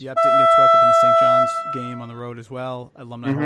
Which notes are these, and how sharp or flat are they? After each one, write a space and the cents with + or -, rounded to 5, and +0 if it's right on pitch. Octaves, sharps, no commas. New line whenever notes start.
E5 +10